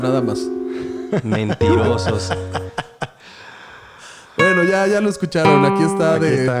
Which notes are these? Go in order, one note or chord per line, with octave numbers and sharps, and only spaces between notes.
C4 F4 F#4 G#4
F#2 A#4
C#5
G3